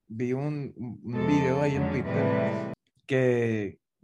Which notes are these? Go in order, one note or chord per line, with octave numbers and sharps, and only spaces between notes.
F2 C3 G#3 A4
F2 D3 F#3 G#3 C#4
A2 C3 E3 G3 G#3 B4